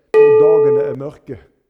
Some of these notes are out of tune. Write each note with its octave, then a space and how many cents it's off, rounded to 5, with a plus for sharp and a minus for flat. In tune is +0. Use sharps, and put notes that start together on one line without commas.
A4 -20